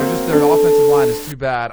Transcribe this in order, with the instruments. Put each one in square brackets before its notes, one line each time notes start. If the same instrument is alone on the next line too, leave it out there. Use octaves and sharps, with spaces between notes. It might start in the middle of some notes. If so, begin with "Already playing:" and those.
Already playing: [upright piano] F#3 A#3 C4
[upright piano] D4 [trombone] A4